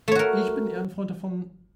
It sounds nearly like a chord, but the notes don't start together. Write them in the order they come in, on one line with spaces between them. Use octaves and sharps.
A3 C#5 F#4 A#4